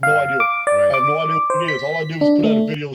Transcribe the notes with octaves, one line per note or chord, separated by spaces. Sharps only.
F5
D6
D5
D6
C5
B6
D4
A3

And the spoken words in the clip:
no Right. idea. Right. I have no idea what it is. All I did was put out a video